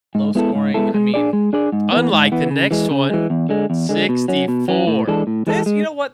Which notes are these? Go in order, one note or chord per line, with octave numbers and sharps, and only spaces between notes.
G#2
G#3 B3 E4 A4
G#2
G#3 B3 E4 A4
G#3
D4 G#4 D5
G#3
D4 G#4 D5
G#2
E3 B3
G#2
E3 B3
C#3
E3 G#3
C#3
E3 G#3
E2
D3 G#3
E2
D3 G#3
B2
F#3 C#4
B2
F#3 C#4
A2
E3 G#3 D4 A4
A2
E3 G#3 D4 A4
G#3